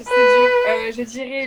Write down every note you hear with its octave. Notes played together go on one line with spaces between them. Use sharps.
B4